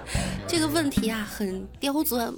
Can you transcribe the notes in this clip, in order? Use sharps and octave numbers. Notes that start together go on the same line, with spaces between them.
F#1 B1
G2
A#2
G3 G#3 C4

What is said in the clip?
这个问题啊，很刁钻。